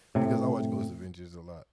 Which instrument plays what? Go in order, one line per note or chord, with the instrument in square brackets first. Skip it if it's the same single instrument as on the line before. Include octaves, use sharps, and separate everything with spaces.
[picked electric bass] A2 C3